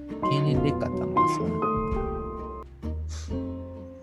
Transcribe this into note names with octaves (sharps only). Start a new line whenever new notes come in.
F#3 C6
B2
B2
F#3
D#3 C6
A3
A3 D#6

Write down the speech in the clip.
経年劣化ってあんま発想がなかった。